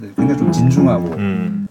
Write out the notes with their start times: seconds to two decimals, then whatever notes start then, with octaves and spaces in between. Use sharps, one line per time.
0.18 D2 D3
0.42 F3
0.47 E2 E3
0.77 F2 F3